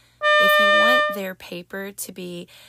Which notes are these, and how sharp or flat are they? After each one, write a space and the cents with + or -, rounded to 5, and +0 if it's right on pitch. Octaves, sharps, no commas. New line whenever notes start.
D5 +40